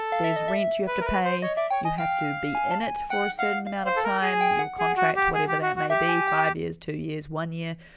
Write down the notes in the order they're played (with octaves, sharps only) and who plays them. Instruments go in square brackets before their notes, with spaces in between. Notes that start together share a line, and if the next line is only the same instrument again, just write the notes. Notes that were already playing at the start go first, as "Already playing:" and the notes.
Already playing: [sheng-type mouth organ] A4
[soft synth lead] F5
E5
D#5
E5
[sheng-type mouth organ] B4
A#4
B4
C5
[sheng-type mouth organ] C#5 [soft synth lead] D#5
[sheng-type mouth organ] D5 [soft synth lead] E5
[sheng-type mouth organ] C#5 [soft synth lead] G5
[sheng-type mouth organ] D#5 [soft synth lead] G#5
[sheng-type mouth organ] F5 [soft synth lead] G5
[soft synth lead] G#5
A5
G#5
[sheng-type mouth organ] F#5 [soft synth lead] G5
[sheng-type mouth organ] F5 [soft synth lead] F#5
[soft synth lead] F5
[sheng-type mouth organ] C5
A4
A#4
[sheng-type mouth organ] G#4 [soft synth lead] G#5
[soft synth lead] G5
F#5
[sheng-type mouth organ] G#4
F#4
G4
G#4
G4
F#4
F#4
[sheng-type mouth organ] G4 [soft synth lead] E5
[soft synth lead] G#5
G5